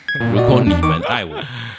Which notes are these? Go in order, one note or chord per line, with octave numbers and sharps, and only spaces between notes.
G#6
A#2
F#4 D5 D#5
A2
E2 D4
D#3 C#6 D6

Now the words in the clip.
如果你们爱我，